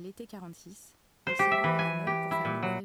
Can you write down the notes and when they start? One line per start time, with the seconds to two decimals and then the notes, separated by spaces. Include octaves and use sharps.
1.27 C5
1.39 G4
1.51 E5
1.64 E3
1.79 G#5
2.07 G4
2.31 E4
2.45 A#2
2.63 F#3